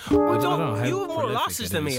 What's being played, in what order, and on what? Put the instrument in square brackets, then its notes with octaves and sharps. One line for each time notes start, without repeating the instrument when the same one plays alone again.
[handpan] D4 G#4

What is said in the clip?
we I don't know how you have more losses than me.